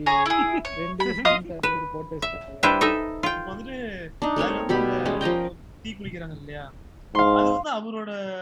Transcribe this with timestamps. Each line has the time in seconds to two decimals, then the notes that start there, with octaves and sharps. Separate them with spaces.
0.06 G#4 C#5 G#5 A#5
0.26 E4 G#4
0.65 C#5
1.00 B5
1.25 D#5 F5 C6 D#6
1.63 B4
2.22 E5
2.63 G3 D4 E4 B4 C5 E5
2.81 D#4 A4 D#5 E5
3.23 F4 G5
4.22 D4 D#4
4.36 A3 C4 A#4 C#5
4.69 B2 G3 G4 B5
5.05 G3 G#3 C#4
5.21 F3 A#4 D#5 G5
7.15 G#2 F5 C6